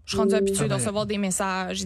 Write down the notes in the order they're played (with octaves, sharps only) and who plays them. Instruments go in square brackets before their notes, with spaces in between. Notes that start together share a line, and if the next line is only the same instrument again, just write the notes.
[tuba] G3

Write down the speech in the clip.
Je suis rendu habitué Ah de ben. recevoir des messages.